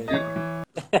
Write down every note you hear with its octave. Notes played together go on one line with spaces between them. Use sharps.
D#5
E3 C#5
E3